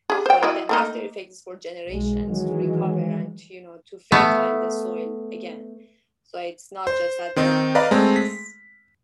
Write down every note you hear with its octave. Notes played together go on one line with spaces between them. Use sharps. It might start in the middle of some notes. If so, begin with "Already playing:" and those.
G4 G#4
C5 G5
F#3 E4 D#5
A3 A#3 D#4
B1 G#3
D#3 E3 F#3 G#3
A3 B3
C5
D#3 C4 D#4
B4 D5 D#5 F5 A#5 B5
G#3 A3 C4
B6